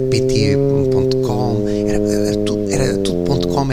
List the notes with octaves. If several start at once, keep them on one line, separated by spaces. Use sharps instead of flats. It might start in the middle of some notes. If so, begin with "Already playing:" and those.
Already playing: C3
C#3
C3
G#2
G2
F2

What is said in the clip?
pt.com, era, era, tudo, era tudo.com,